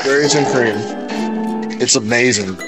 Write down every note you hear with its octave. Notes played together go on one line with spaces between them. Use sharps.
G#3 A4
G#4
G4
G#3 B3 D4 G#4
G#3
B3 D4
D#3 A3 A4
F#3 B3
D#3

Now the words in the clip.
Strawberries and cream. It's amazing.